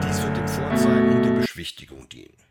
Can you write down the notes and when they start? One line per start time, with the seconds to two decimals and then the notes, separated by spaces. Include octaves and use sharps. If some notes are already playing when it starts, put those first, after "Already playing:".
Already playing: F#1 F#2 D3 F#3 A3
0.70 B2 A3